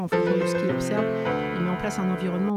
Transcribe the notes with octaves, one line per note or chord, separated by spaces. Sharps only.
F3 A4
B4
F3 C5
C5
C3
A3
D2 B4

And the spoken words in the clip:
en fonction de ce qu'il observe. Il met en place un environnement